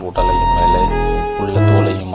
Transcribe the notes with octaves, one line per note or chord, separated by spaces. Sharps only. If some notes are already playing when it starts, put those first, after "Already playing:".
E1 A#5
G#4
G#2 E4